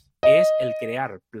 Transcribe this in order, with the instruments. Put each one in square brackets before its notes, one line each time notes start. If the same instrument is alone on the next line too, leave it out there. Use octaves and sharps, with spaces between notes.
[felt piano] D#5